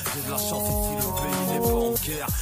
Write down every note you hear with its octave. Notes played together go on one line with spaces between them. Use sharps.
G#3
F#3
A#3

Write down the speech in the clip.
J'ai de la chance ici, le pays n'est pas en guerre.